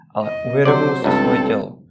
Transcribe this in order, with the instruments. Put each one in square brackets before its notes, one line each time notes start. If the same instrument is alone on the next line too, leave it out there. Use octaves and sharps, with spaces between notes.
[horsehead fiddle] D#5
[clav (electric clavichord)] C3 F#3 D5 [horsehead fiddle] C5
[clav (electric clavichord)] C#2 G2 [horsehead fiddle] C4 A4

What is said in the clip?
ale uvědomuji si svoje tělo.